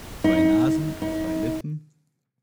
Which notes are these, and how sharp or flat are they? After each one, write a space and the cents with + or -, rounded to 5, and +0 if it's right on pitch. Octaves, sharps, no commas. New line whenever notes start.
D#4 +35
D#4 +40